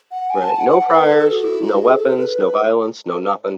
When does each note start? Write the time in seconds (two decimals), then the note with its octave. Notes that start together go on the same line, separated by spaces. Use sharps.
0.11 F#5
0.30 G#5
0.43 A5
0.56 F#5
0.69 F#5
0.88 B4
1.06 A4
1.18 A4
1.32 F#4
1.44 E4
1.62 F#4
1.82 G#4
1.93 A4
2.06 B4
2.19 B4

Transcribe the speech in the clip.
right? No priors, no weapons, no violence, no nothing.